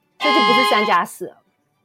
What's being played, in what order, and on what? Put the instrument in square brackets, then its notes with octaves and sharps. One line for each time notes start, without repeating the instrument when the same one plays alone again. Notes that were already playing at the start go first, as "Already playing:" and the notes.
[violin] G#4 C6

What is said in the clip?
所以就不是三加四了。